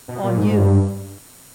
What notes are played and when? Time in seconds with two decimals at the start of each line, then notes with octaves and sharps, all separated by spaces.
0.08 B2
0.23 A#2
0.37 G#2
0.57 G2